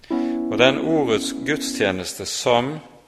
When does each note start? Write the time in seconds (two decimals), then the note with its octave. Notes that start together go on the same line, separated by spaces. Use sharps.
0.10 B3 C#4 E4